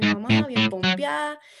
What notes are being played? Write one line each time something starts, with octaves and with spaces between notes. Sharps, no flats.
G#2
A2
A2
F#3